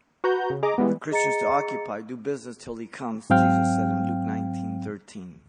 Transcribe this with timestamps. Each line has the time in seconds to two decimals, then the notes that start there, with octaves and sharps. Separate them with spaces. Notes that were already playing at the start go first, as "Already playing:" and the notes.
0.24 F#4 B4 A#5 G6
0.50 C#3
0.63 G#4 D#5 A#5 D6
0.78 E3 G3 G#3 B3
1.11 G#4 D#5 A#5 A6 C#7
3.30 G#2 F#3 C4 F5 G5 F6